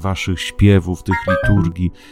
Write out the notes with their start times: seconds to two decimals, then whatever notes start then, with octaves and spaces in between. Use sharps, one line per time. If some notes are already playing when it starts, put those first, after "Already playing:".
1.11 A#5 F6 G#6 A#6 C7
1.28 C#5 D6 D#6 G6 G#6
1.43 C2 B2 D#5 G6
1.57 E3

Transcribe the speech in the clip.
waszych śpiewów, tych liturgii,